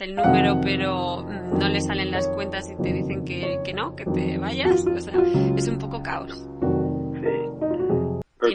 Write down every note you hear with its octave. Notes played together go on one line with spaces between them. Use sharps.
F5
F2 C3 D#3 F#3 F#5
F2 D#3 F#3
C#5
F#1 F2 D#3 F#3
C#5
F2 D#3 F#3
F#4
F4
F4
F#4
F4
C#2 C#3 F#3
F1 F2 D#3 F#3 F#4
A#4
D#4
F4
F#4
F2 C3 F#3 G#4